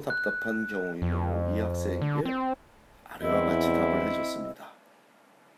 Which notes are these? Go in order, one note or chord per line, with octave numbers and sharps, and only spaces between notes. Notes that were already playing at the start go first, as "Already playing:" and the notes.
F#6
F2
D3
C4
E2 C4 E4 D#5 E6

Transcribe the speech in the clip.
답답한 경우이므로 이 학생에게 아래와 같이 답을 해줬습니다.